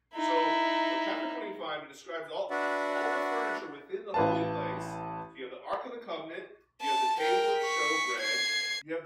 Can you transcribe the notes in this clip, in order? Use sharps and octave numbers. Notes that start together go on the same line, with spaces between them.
D#4 E4
D4 F#4 B4 D5 E5 F#5
A1 E4 B4 F5 A5
A5
A#4 G5
C#6 B6
G#6 C7